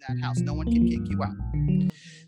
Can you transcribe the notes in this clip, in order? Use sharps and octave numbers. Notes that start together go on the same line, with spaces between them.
B2
B2
F3
C#2
A#3
F3
G2
G2
G#2
A#1
D3
F#3